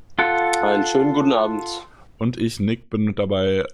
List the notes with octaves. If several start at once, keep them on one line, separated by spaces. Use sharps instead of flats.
F4 A4 F#5